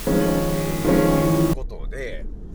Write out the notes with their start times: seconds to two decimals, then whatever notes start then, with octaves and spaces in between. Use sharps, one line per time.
0.07 D#3 F3 G#3 C#4
0.85 D#3 F3 G#3 C#4
1.23 E3